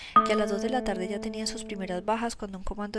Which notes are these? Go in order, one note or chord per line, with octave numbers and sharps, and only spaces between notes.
A3 D#6